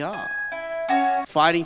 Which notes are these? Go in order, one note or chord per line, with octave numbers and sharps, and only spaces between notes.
G#5
E4
C#4 F#4 A#4 C#5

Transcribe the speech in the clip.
are, fighting